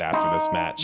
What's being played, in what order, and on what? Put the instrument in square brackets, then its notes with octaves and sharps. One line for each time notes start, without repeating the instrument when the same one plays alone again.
[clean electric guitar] D#4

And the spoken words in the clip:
after this match.